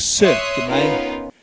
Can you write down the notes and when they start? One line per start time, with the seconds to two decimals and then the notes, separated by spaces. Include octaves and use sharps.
0.22 C#5 E5 C6 D#6 F#6
0.70 B3 C#4 D#4 F4 A#4 B4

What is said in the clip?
søker meg